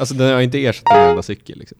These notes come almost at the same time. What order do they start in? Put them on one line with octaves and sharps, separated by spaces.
A#5 F5 G#4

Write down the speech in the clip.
Alltså den har inte ersatt en enda cykel liksom.